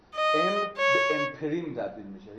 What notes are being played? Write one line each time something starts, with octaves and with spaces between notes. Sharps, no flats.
D#5
C#5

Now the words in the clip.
ام به امپریم تبدیل میشه.